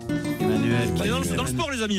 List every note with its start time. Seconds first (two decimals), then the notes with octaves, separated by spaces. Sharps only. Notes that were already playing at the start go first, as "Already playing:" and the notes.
Already playing: A#2
0.09 D4
0.24 D4
0.40 F#4
0.56 C#4
0.71 B2 B3